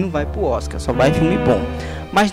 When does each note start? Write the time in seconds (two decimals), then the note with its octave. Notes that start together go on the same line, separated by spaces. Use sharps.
0.16 D2
0.94 D#3 B3
1.56 D#2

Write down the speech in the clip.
não vai pro Oscar, só vai filme bom. Mas